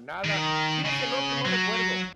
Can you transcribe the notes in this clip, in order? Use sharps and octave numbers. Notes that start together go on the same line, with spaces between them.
D#3
C#3
F#3